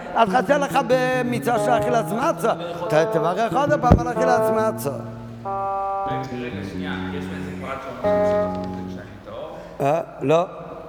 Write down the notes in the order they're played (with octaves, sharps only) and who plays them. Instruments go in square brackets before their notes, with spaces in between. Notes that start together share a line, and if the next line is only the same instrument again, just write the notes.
[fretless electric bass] F#3
F#3
F3
E3
D#3
D3
C3
C#3
[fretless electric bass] D3 [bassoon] G#3
[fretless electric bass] D#3
E3
[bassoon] A3
[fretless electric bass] E3
E3
D#3
E3
[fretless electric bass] F3 [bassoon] A3
[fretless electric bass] B2
A#2
[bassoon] G3
[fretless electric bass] C#3
C3
B2
G2
F#2
[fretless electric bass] F#2 [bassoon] G#3